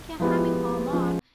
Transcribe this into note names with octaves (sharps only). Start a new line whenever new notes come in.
F3 G#3 B3 E4 G4
F3 G#3 C#4 F4